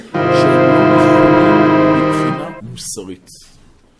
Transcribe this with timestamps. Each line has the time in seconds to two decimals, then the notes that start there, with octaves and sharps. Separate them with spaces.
0.14 G#2 C3 D#3 G3 E4 F4 C5